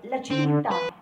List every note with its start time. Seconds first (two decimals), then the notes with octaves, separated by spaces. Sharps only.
0.30 D3 C4
0.72 B4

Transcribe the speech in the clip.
la civiltà,